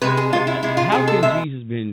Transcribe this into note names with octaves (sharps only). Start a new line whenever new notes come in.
C3 G#3 B4
G#4
C3 G#3 F4
E4
C3 G#3 E4
F4
C3 G#3 G#4
A4
B2 G#3 E5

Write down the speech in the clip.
uh, how can Jesus been?